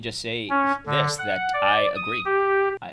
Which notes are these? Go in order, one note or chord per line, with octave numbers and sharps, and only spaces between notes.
C#4
D3
F#5
D5
D#6
G4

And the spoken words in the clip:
just say this that I agree. I